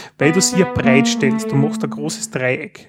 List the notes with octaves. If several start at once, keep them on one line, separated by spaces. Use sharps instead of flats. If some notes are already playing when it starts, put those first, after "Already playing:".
B3
B3
A#3
A3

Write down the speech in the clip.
Weil du sie ja breit stellst. Du machst ein großes Dreieck.